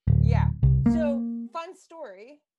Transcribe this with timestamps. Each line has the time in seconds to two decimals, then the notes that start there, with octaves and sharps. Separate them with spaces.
0.08 D1
0.63 C2
0.86 A#3